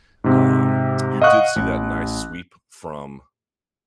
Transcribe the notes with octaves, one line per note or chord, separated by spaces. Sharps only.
G#2 C3
D#5 F5 F#5 C#6 F#6
A1